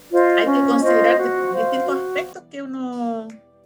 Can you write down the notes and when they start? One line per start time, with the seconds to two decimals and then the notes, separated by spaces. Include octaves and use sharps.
0.11 F4 C5 D#5
0.46 C#4
0.81 F4 C5 D#5
1.17 F#4
1.52 C5 F5
1.87 F#4